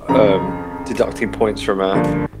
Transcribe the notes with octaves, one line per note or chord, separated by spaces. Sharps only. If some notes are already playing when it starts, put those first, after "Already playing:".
F2 C#3 F3 A#5
G2 D3 F3 A#3